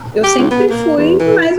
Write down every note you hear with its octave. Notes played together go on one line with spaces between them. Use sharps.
G4
C#2
B3
A#3
E2
E3